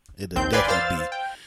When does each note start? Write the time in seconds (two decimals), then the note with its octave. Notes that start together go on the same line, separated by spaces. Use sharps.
0.35 A#1 D#2 C4 G6
0.53 B4 D5 F5 G5 G#5 C6
0.68 C5 F5 E6 F6 A6
1.12 G5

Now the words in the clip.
It'll definitely be